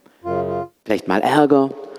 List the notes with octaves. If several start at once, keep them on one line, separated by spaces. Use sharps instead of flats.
F#2 C#3 F4
F4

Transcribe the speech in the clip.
Vielleicht mal Ärger